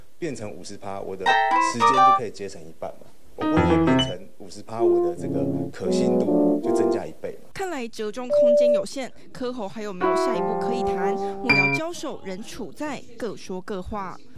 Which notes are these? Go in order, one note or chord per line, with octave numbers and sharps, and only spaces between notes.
A4 E5 G5 A#5
E4 C5
A#4 D5 D#6
D5 G5
D#4
F2
E3
C3
F#7
F4
F2 A2 C#3
F#3 G#3 B3
F3 F#3 A3 D4
A#3 B3 E4 F4 G4 A#4
D5
E4 F#4
F3 G3
C#3 D7